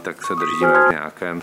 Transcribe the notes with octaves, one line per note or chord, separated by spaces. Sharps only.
C#6
D#6 B6
F#4 C5 G#5 F6
A5 C6 D#6 F6 G#6